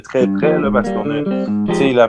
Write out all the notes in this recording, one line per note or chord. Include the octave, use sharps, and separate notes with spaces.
G2
F3 A#3 D#4 G4
G#2
G3 A#3
D3
G3 C4
G#2
F3 G#3 D#4 G4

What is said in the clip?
très près, là, parce qu'on a, tu sais, la,